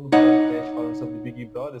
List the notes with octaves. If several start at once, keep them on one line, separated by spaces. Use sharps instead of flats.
D#4 C#5 F#5